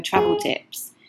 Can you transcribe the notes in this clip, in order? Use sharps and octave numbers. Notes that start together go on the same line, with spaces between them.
G#4